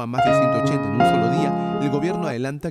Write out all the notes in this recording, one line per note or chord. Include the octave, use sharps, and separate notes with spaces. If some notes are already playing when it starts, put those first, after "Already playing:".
F5
C#3 D#5
C#3
F3 F5
G#3
G#3
G#3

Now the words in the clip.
a más de 180 en un solo día, el gobierno adelanta